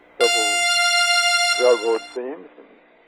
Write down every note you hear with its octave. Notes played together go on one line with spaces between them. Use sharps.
F5 F6